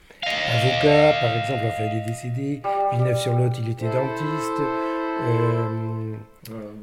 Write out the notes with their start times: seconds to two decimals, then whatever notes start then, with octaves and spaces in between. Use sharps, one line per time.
0.23 D#5 F5
2.64 G3
3.81 E4 A4 C5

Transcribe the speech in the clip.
avocat, par exemple. Enfin, il est décédé. Villeneuve-sur-Lot, il était dentiste. Euh,